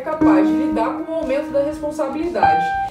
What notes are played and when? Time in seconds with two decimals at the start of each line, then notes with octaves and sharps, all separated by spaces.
0.21 D#4
2.43 G5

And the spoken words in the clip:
capaz de lidar com o aumento da responsabilidade.